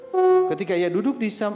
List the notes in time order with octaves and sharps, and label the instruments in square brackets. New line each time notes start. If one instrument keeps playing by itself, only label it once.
[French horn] F#4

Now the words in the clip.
Ketika ia duduk di